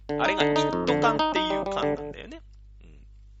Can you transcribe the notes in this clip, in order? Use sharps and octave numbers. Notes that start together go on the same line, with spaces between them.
D3
D#4
D3
D#4
F2
D3
D#4
D#4
D#4
G3
G3
D3
D3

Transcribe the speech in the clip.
あれが一斗缶っていう缶なんだよね。